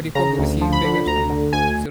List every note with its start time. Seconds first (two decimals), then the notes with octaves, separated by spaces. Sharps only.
0.15 C#3 A#5
0.38 D2
0.61 F3
0.72 B5
0.84 D3
1.06 D2 A#5
1.30 D3
1.53 D2 G#5